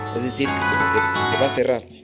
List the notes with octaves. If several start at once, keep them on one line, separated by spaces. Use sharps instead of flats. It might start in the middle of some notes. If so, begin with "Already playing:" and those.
Already playing: G#2 F#3 A4
F#2 F3 G#3 C#5
B4
B4
A4
A4
G#2 G#3 F#4
A3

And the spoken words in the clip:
Es decir, que como que se va a cerrar.